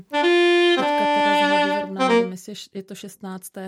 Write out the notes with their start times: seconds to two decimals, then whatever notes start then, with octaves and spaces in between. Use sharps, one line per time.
0.13 D4
0.23 F4
0.77 C4
0.82 D4
1.99 C4
2.09 A#3